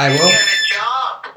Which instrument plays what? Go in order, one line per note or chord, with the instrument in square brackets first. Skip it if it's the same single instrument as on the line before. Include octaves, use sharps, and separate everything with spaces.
[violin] A6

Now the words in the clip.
I and will. get a job.